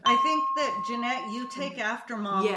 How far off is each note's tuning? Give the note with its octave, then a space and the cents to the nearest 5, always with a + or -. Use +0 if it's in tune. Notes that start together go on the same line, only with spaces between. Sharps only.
C6 +45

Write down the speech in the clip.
I think that Jeanette, you take after mom Yes.